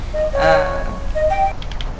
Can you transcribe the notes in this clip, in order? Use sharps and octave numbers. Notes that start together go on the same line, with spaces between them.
D#5
C#5
D#5
G5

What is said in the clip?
äh,